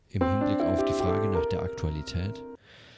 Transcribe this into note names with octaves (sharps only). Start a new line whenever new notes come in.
C4
D4
E4
G4
G4
A4
A#4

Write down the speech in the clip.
im Hinblick auf die Frage nach der Aktualität,